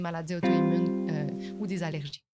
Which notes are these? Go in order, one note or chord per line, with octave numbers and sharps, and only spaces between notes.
G3 C4 F4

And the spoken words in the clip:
maladies auto-immunes euh, ou des allergies.